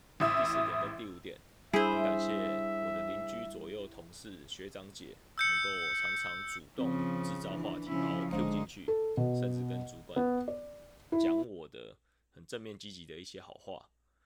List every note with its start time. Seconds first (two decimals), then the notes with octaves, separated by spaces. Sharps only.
0.20 A1 E4 D#6 E6
1.73 G3 D4 E4 G#4 C5 E5
5.38 E6 G6 C#7
6.78 C#3 F3 C4
7.50 E3 D4
7.88 C#3 F3 C#4 E4
8.32 G#1 D3 G#3 D#4 C5 F5
8.88 A4
9.17 B2
10.16 B3
10.48 D5
11.12 E4